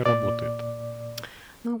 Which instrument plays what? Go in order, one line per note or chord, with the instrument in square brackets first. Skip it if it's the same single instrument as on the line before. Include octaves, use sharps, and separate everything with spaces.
[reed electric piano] A#2 D5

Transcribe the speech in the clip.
работает? Ну,